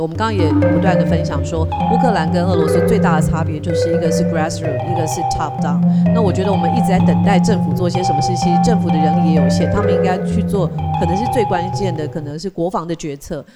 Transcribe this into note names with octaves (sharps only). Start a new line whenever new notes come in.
G2
G2 D4
D#4
F3 C5
D#3 D5
F2
F2
F2
G#5
F3 G5
F3
G2
G2 G4
G#4
B4
F3 C5
D3
G2
G2
G#2 B4
B4
F3 B4
D5
G#2
G#2
B2 D#5
G5
B2
G#5
B2 G5
B2
F3
F3
G2 D#5
F3
G#5
G#2 G5
F3
G#2 G#5
F3
B2
B2
B2 G5
B2
F3 G5
G#2
F3 G5
F3
G2 D5
G2 C5
G#4
F3 B4
F3
F2
D#3
F2 G5
G#5
F2 G5
G5
B2 G#5
B2
B2
B2